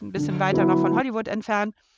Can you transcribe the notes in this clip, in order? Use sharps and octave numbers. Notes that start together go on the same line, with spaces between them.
D3
F#3 B3 E4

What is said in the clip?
ein bisschen weiter noch von Hollywood entfernt